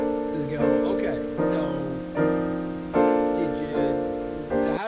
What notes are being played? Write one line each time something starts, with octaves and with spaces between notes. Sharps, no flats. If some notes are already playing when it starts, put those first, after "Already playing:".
Already playing: A#3 D4 A4 C5
A#3 D4 A4 C5
F3 C4 D#4 A#4 D5
F3 C4 D#4 A#4 D5
A#3 D4 F4 A4 C5
A#3 D4 F4 A4 C5
A#3 D4 G4 C5